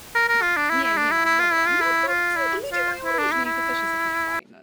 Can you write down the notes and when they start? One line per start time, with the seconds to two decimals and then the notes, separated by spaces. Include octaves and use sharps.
0.15 A#4
0.28 A#4
0.42 F4
0.56 D4
0.70 E4
0.84 E4
0.97 D4
1.11 E4
1.25 E4
1.39 F4
1.52 E4
1.66 F4
1.81 E4
2.08 F4
2.36 E4
2.72 F4
3.05 E4
3.18 D4
3.32 E4
3.45 E4